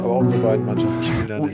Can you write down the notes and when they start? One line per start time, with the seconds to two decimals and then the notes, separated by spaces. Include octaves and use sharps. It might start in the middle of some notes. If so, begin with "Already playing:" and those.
Already playing: F#3
0.20 B2
0.49 G#4
0.77 E4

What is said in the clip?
Aber unsere beiden Mannschaften spielen da nicht.